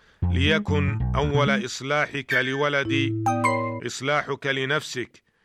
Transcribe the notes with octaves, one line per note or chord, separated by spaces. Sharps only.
F2
G#3
F#2
A2
B1
D2
C3
G#3
G6 A6 C#7
A2 E4
B3 D5 G5 D#6
A#4 C#5 B5 C6 C7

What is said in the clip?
ليكن أول إصلاحك لولدي إصلاحك لنفسك